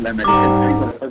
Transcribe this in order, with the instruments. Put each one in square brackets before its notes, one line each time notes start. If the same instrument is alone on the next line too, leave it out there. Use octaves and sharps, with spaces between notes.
[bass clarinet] G#2 [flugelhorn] G3 [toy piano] A#5 D6